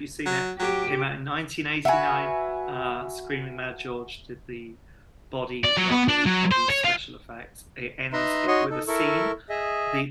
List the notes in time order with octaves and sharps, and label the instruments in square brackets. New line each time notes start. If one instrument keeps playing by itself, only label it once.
[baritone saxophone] F#3
[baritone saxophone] F#3 [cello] G4
[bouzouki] F#4 B4 [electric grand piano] E5 G#5
[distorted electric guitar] D5
F#3
B3
D4
F#3
C5
C#5
F4
[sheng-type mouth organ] D#4 B4 E5 A#5 C6
D#4 F#4 C#5 D#5 C6 C#6
D#4 A4
E4 A4 A#4 C#6
G#4 D#5 E5